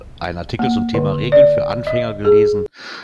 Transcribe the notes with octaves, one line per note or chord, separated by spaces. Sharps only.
A#3
D3
D5
D#5
G#4